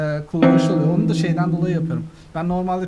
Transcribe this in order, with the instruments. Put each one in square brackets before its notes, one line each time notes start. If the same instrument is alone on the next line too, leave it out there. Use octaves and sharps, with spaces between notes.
[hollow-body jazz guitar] D#3 E3 C4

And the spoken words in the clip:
e, kullanışlı oluyor. Onu da şeyden dolayı yapıyorum. Ben normalde